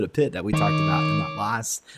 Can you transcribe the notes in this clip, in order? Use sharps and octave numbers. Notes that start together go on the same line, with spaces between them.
D#3 C#5 D6